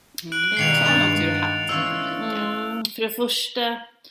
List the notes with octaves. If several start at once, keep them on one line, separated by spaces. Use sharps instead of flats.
F#6 D7 F#7
B2 D#3 A#3 C7 C#7 F7
G2 G#3 A#5 A6 F7
F#5
E3 C#4 F4 E6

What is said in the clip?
Mm. Ta Eh, något ur hatten Ulrika. Mm, för det första